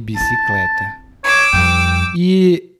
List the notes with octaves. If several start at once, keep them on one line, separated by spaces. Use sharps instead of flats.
C4 E4 A5
C#5 D6 E6
F2 G3 G5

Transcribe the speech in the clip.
bicicleta. E